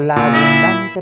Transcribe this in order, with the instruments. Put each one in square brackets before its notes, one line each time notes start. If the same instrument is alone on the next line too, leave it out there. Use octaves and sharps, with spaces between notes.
[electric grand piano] A#2
[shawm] E4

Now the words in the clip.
la abundante